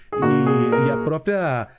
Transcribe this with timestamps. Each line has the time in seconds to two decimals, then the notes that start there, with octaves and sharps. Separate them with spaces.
0.12 G#4
0.22 A#2 A#3 F#4
0.46 G#4
0.72 A#4